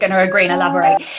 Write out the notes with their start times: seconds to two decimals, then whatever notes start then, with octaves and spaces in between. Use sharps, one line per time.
0.25 C#5
0.48 C#4
0.83 D5 G5